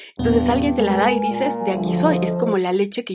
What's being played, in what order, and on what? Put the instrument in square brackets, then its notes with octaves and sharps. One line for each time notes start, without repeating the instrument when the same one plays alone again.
[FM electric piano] E2 A#2 B3 [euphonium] G2
[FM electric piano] G#3 A#4 [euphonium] B4 [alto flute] G#5
[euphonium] A#2
[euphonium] D2 [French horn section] F3 [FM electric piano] G3 [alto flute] A4
[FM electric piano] C5 D#5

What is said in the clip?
Entonces alguien te la da y dices, de aquí soy, es como la leche que